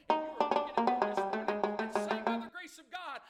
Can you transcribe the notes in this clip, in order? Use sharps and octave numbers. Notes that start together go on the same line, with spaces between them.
D#4
D4
C#4
D4
A#3
B3
G#3
G3
A3
G#3
G#3
A3
G#3
A3
A#3